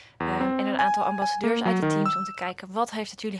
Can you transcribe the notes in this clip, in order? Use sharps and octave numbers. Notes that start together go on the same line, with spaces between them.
E2
C4
G#5
G#5
A#3
F#3
D#3
E6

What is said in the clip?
ehm, en een aantal ambassadeurs uit de teams om te kijken wat heeft het jullie